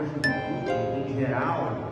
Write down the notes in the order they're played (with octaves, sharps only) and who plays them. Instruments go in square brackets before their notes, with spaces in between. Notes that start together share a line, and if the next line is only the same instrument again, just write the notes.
[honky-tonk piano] F#1 [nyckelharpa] C5 G5 [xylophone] A6
[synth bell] G4 C5 F5 [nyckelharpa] G#4